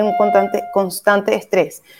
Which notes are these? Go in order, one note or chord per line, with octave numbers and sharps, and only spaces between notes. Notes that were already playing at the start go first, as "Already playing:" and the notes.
F5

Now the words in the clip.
en un constante, constante estrés.